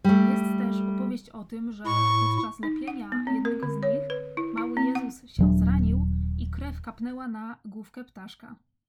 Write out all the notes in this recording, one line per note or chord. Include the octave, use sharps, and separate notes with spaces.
G3 A3
A2 E4 C#6
D#4
F#5
B3
C4
A#4
D3
C#5
B4
E4
E4
C4
F#5
D#1 F#3 D4